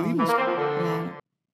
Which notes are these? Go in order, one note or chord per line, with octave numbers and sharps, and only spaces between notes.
E3
A#3
C4
F3
D3